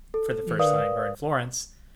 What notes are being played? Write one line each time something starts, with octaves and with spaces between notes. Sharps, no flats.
A4
A#4 B4 D5 F5 D#6